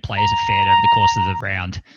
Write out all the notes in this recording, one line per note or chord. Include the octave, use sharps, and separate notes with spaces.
A#5